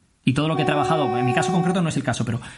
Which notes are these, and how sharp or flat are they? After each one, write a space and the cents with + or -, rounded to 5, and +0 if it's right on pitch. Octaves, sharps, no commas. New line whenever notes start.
F#4 +0 G5 -35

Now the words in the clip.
y todo lo que he trabajado, en mi caso concreto no es el caso, pero